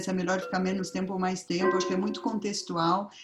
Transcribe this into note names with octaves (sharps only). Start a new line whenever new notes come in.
B4
C#4 F4 F#4 C#5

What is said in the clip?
Se é melhor ficar menos tempo ou mais tempo, acho que é muito contextual.